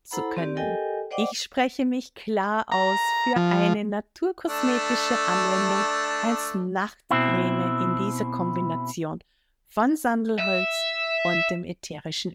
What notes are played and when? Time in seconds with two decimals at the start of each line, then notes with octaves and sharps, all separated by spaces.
0.11 E4 A4 C5 F#5 A#5 B5
0.37 C4 G4 D5
0.57 G4 A4 A#4 D#5 G5 G#5
1.11 C5 D5 D#5 F#5 G5 D6
2.72 A#5
3.36 F3
4.48 A3 D4
7.11 B2 C4 E4
10.39 E5